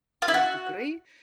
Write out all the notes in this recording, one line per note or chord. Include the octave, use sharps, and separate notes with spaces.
F4
E4
F#4